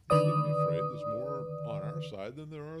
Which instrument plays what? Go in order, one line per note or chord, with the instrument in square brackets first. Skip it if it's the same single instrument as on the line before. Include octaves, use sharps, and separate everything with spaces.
[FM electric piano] D3 D#3 B4 D5 D#6